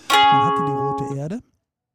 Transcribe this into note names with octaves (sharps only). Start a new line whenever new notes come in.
C#4 F4 G#4